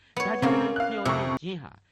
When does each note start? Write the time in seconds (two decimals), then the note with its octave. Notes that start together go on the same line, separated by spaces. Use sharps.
0.16 B3 C#5
0.42 C#3 A#3 C4 C#4
0.76 F5 F#6
1.05 F2 C3 C#6